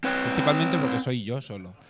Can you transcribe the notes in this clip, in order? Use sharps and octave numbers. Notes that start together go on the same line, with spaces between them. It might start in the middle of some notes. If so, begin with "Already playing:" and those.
C4 B4 C#5 G5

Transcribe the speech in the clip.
Principalmente porque soy yo solo.